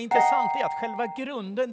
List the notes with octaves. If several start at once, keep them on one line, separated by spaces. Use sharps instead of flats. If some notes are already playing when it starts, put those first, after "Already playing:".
D#5 F#5 G5 A#5 C7